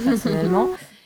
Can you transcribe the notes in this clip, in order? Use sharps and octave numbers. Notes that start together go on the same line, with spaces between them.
G#4
F#4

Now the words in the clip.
personnellement.